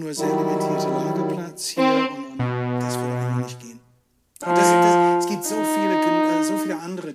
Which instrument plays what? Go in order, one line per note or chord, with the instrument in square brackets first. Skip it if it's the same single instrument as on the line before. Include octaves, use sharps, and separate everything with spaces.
[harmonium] D#3 F#3 G3 E4
[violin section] C4
[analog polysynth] B2
[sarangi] F3
D#4